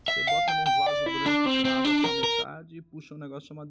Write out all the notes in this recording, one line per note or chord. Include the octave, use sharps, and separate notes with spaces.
E5
F5
G5
G5
D5
E4
D4
C4
C4
D4
A#4
A#4